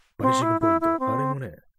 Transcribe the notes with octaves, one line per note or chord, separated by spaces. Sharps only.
C4
E4
E4
E4
C4